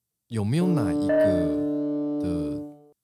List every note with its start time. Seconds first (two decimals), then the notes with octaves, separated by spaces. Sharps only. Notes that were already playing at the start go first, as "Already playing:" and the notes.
0.61 D3
1.09 D#5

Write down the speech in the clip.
有没有哪一个的